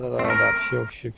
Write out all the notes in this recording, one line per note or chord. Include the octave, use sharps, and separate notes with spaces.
C4
A3
A#4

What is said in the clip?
да, да, да, все, все,